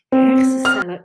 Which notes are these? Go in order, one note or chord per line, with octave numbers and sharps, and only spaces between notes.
C4
F6